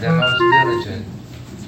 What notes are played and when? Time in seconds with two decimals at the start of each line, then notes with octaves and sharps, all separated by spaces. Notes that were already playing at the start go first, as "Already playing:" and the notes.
0.05 E3
0.22 F6
0.39 F4
0.52 A#5
0.64 F4